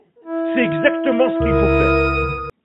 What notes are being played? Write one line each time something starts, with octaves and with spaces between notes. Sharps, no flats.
E4
C#2 B3 A#4 D#6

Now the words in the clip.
C'est exactement ce qu'il faut faire.